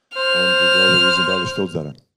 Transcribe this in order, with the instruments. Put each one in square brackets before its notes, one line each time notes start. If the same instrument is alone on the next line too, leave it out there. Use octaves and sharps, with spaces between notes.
[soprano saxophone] C5 [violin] F6